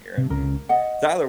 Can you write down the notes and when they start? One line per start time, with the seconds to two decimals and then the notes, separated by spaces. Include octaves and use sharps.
0.18 C3
0.30 C#2 C#3 A#4
0.69 D#5 F#5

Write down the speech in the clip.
here. And Tyler,